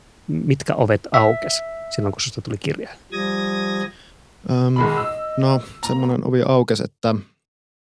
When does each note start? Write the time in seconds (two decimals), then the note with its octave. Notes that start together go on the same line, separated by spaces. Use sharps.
1.14 E5
3.12 F3 G3 D#6 G#6 A#6
4.76 B1 D#3 G#3 B5
4.97 D#5 E6
5.83 A#3 A#5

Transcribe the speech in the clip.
Mitkä ovet aukes silloin, kun sinusta tuli kirjailija? Öm, no semmoinen ovi aukesi, että